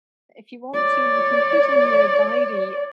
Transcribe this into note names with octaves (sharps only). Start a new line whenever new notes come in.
C#5 D5